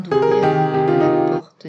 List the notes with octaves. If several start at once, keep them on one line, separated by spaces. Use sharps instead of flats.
C3 G#4
A#4
G#4
D#3 G4
C3 G4
F4
D#3 D#4
F4